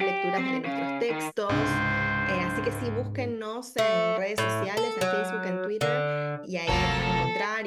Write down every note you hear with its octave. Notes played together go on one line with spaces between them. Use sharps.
G4
C4
C#3
D#3
C#2 G#2 C3 D4 C5
A3
A2
A4
F#3
D3
G1 D2 C3 F#3 A#3 F4 A4